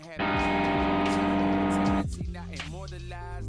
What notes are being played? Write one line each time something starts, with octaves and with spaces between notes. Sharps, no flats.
G2 D#4